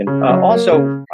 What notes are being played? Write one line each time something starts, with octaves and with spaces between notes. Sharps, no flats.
C#3
F#3
A#3
C#3